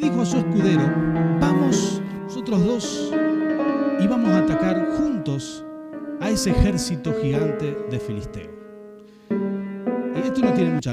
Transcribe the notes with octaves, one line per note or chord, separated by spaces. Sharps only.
F3
E3
D#3
E3
D#3
E3
F#3
G3
G#3
D4
D#4
D#4
D4
C#4
D4
D#4
E4
D#4
D4
C4
B3
A3
G#3
G3
B3
C4
B3